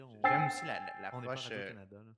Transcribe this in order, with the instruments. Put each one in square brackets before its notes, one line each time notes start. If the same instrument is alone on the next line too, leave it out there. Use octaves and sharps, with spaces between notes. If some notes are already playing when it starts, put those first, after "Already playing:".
[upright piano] G5 G#5 E6 A6 C7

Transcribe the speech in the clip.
on- J'aime aussi la- la- l'approche. là.